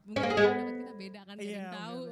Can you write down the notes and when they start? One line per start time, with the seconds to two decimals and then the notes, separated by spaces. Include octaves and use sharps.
0.16 C#4
0.23 A#3
0.30 G#4
0.37 G#3
0.44 B3